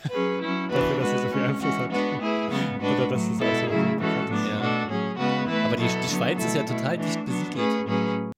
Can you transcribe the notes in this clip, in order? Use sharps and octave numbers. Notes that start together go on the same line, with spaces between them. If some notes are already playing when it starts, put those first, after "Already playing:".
F#3 C#4 G#4 B4
F#3 C#4 E4
E3 B3 D4 F#4 B4
G#3 B3 F#4 B4
D3 G#3 C#4
E3 G#3 C#4 F#4
G#3 B3 D4 F#4 B4
A3 E4 G#4 B4
C#3 G#3 B3
A2 G#3 D4 F#4 B4
A2 F#3 A3
B2 G#3 B3 E4 A4
C#3 F#3 A3 E4 G#4
E3 G#3 C#4 F#4 A4
A2 F#3 B3 D4
B2 A3 D4 F#4 A4
A2 F#3 C#4 G#4
C#3 G#3 B3 F#4 B4
E3 A3 E4 B4
B2 F#3 B3 E4 A4
D3 F#3 B3
B2 A3 E4 A4
B2 A3 E4
E3 A3 D4
F#3 B3 D4
A3 C#4 G#4 B4
A2 F#3 C#4 G#4 B4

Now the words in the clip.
Dafür, dass sie so viel Einfluss hat. Oder dass es auch so, so ein bekanntes. Ja. Aber die, die Schweiz ist ja total dicht besiedelt.